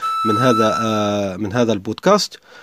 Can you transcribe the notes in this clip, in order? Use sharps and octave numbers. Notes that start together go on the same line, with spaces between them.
E6